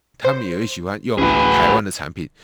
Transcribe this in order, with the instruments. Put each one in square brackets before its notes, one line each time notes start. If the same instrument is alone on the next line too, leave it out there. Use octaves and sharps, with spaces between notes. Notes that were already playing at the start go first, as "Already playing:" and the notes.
[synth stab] C5
[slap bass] A1 D2 [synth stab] C#4 E4 [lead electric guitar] F#4 G#4 [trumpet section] A4 B4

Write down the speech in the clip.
他们也会喜欢用台湾的产品。